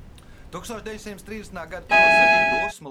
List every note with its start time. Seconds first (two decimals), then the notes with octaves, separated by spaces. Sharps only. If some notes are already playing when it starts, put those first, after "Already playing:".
1.91 E5 G#5